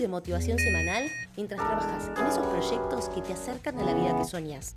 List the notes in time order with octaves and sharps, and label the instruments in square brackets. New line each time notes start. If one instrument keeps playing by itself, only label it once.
[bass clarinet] E2
[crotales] A#6 D#7
[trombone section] E2 G#3 [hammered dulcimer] D4 A4 A#4
[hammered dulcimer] F#2 G#4 [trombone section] C#4 G4 B4
[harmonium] C#3 E3 B3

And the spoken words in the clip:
de motivación semanal mientras trabajas en esos proyectos que te acercan a la vida que soñas.